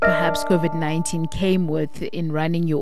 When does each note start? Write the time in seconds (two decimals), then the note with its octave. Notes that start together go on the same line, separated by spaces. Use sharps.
0.02 D4 A#4 D#5 E5 F6